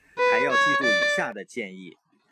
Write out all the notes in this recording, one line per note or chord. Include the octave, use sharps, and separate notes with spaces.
B4
C#5
D5